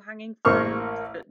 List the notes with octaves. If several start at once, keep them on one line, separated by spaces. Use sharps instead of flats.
A1 A#3 C5 C#6 F6